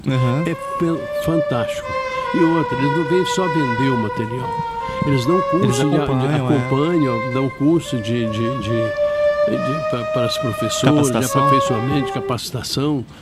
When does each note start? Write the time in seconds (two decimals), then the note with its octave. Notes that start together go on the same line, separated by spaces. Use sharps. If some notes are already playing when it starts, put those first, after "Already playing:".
0.11 C5
0.54 C#5
0.97 D5
1.83 C5
2.25 B4
2.68 B4
3.11 B4
4.40 A#4
4.83 C5
5.26 C#5
5.68 G#4
6.12 G4
6.54 C5
6.97 C5
7.83 D5
8.27 C#5
8.69 D5
9.12 D5
9.55 D#5
9.98 D#5
11.27 C#5
11.70 G4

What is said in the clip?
Aham. É fantástico. E outra, eles não vêm só vender o material. Eles dão curso Eles de- de, acompanham, é. acompanham, dão curso de, de, de- de- pa- para os professores, de aperfeiçoamento, de capacitação,